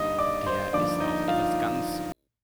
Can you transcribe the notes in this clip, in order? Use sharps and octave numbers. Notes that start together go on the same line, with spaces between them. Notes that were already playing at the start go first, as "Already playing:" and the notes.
Already playing: G2 D3 G3 A#3 D#4 D#5 D#6
D5 D6
C5 C6
G2 D3 F3 A#3 D#4 D5 D6
D#4 D#5
F4 F5